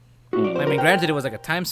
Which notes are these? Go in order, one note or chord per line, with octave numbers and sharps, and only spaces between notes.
F#4
D5
C5
A#4
G5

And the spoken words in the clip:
Mhm. I mean, granted, it was like a time.